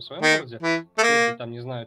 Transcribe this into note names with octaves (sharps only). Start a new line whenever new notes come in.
D#3
E3
A3
A#3